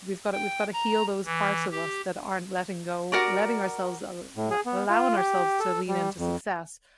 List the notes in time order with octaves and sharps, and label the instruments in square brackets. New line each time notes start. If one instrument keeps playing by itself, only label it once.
[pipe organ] G5
A#5
E3
G4
[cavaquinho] F#4 A#4 D5 D6
[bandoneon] A2
G#4
B3
F4
G4
A4
G3
F2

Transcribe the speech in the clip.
we've got to, we've got to heal those parts of us that aren't letting go, letting ourselves, allowing ourselves to lean into success